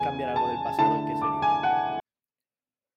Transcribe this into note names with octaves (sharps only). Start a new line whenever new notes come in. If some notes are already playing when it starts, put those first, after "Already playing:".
Already playing: E2 C#3 E3 G#5
A5
D3 A3 E4 A5
D6
G#5
F#5